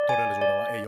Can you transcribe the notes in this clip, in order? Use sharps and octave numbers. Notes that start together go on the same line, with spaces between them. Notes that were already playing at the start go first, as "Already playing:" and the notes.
Already playing: D5
G#5
D5